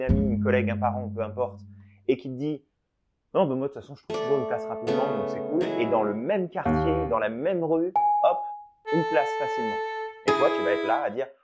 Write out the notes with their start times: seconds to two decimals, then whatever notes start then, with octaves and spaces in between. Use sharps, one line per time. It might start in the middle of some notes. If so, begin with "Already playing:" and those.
0.09 G2 G#3
4.10 A3 D5
4.87 C#3 A3 B3
5.61 F#3 G#3 E4
6.65 D#2
7.96 G#5
8.87 A4
10.28 E4 G#4